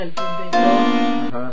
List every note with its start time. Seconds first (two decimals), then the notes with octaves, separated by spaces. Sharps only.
0.17 C5 E5
0.53 A#3 B3 D4 F4 C5